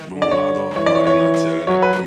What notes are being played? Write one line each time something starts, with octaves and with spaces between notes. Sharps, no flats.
D3
D5
C#5
E3 C#5
D5
C#5
C#5
F#3 C#5
B4